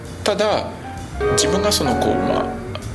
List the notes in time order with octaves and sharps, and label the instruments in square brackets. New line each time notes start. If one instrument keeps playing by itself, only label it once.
[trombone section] B1 C3 [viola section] D#3 D#5 [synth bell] G#4
[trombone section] A#2 D3 C#4 [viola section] A#3 F#4 [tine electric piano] F#5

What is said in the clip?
ただ自分がそのこうまあ